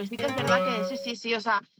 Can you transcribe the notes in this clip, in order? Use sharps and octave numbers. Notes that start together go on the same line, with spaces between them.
A#3
C4
C#3
F#3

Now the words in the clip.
Y sí que es verdad que sí, sí, sí, o sea,